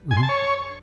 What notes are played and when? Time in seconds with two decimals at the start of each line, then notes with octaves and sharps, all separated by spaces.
0.11 G#5
0.17 C6
0.23 A5
0.29 C#5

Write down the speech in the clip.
嗯好，